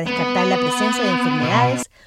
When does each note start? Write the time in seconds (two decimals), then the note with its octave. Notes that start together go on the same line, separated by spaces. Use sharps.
0.07 B3
1.42 B2